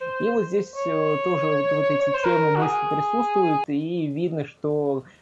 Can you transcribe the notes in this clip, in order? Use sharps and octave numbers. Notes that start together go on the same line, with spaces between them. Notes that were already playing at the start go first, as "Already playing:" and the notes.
Already playing: C5
C#5
C#5
C5
A#4
F#4
G#4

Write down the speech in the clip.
И вот здесь э, тоже вот эти темы мысли присутствуют и видно, что